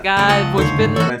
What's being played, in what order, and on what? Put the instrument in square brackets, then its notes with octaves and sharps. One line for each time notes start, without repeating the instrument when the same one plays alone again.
[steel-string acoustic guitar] C#3 A3 [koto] F#3 D5
[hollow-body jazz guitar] C#2 [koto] D#5 F#5 A5
[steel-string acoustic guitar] B3
[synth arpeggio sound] D#2 D3 D#3 [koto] C5 C#5
[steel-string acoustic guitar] G#2 D#4
[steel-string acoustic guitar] E3 D4 D#4 [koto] F#4 A4 [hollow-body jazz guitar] C#5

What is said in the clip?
egal, wo ich bin. Mein